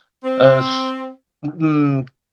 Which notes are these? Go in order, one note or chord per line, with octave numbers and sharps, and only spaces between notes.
C4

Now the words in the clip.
呃，嗯，